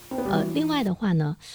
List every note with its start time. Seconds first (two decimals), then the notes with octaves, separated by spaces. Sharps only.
0.11 C4
0.18 B3
0.25 G3
0.32 F#3
0.39 E3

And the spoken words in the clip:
呃，另外的话呢，